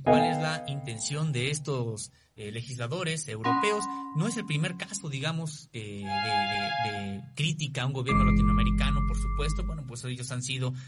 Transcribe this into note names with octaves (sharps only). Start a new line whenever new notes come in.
B3 A4 D#5 F5 G5 G#5
C#4 F#5 B5 C6 A#6
F5 G#5
G1 E3 G#3 D6 C7